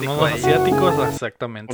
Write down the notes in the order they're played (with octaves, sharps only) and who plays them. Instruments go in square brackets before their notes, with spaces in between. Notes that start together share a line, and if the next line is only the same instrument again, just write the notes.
[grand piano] F#1
[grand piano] F#1 [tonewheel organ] F#4
[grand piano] C#3 [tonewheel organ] G#4
[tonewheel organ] A4